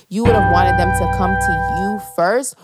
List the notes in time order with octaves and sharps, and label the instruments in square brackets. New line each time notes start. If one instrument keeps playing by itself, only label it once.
[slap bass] B1 G2 G3 [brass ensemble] B4 G5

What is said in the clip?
you would have wanted them to come to you first